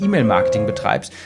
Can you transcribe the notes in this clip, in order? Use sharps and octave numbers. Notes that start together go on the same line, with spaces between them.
E2 A#4 C#5
C5 E5
E2
A#4 C#5
C#3 C#5 F5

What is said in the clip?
E-Mail-Marketing betreibst,